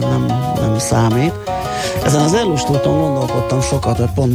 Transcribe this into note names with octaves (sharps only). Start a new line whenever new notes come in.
C#4 F4
B3 D#4
A#3 C#4
G#3 B3
G#3
F#3 A#3
G#3 B3
F#3 A#3
G#3 B3
B3 D#4
C#4 F4
D#4
C#4 F4
F#4
F4